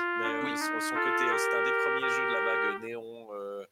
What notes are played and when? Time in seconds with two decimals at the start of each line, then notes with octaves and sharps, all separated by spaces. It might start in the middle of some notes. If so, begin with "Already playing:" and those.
Already playing: F4
0.24 D4
0.60 D#4
0.95 F4 A4
1.30 G4 A#4
2.02 G4 A#4